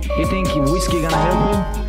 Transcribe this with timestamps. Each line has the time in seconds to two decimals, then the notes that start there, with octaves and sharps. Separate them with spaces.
0.10 C#5 D5
1.12 D3 G#3 G5 A5 A#5